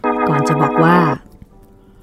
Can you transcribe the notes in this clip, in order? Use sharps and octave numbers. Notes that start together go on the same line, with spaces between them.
B3 D#4 G#4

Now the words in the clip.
ก่อนจะบอกว่า